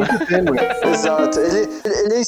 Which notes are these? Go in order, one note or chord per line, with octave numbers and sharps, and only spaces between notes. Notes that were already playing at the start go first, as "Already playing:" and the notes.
G#5
A#4 B4 F#5
D#3 A3 G5 B5
C4 D#4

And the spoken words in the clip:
né? muito tênue. Exato. Ele, ele,